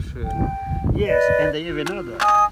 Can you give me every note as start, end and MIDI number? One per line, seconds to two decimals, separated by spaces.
0.24 0.83 79
1.07 1.48 71
1.07 1.48 74
1.07 1.48 75
1.62 2.17 65
2.21 2.44 75
2.21 2.44 80
2.21 2.44 87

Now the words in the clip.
schön. Yes, and they have another.